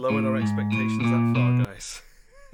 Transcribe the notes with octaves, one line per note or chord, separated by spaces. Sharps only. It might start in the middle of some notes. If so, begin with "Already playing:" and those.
A2
G#2
A2
B2
A#2
B2